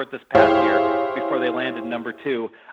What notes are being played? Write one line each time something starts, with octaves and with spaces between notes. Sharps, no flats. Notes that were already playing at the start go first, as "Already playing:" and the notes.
E4 G4 G#4 C5 C#5 F5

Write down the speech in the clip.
it this past year before they landed number two.